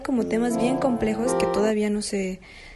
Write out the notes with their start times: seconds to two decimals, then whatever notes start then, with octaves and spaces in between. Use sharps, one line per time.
0.12 F2
0.49 D3 F3 A#3 E4
0.86 A2
1.22 F3 C4 G4 A#4